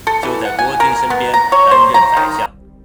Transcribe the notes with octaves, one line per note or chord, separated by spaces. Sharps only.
A4
E3
F#5
G#5
A#4
B3
A#5
C#5
C5
A#5
D#3